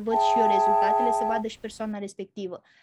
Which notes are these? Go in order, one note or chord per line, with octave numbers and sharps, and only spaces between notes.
G#4 E5 G5 A5